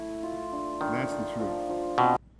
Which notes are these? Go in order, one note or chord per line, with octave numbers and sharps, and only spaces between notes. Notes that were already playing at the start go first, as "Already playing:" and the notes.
Already playing: A3 E4
F4
D4
D#3 D4
D4
F3
F3
B2 C4